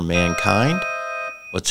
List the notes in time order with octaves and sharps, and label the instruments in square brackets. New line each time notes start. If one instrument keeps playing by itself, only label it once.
[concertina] C5 D#5 E5 [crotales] D#7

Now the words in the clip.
mankind. What's